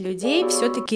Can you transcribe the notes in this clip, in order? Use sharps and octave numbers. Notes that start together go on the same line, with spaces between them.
G#4 B4 D5 F5 G#5 D6
B3 F#4 G4 C#5 B5 E6
C#5 C#6 E6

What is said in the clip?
людей все-таки